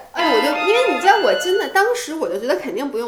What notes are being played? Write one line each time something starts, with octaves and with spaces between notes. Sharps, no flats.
D#4 F5 A5 B5
D#6
F#6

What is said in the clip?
哎，我就因为你知道，我真的当时我就觉得肯定不用。